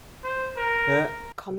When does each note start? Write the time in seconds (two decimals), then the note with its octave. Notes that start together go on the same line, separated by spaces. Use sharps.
0.24 C5
0.57 A#4